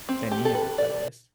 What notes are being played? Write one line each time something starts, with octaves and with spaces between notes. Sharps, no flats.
C4
G4
A4
B4
D5